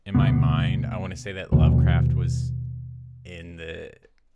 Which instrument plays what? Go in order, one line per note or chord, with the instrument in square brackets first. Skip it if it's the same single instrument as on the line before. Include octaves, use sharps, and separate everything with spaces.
[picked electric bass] D2 B2 B3
[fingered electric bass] D#2 B2 F3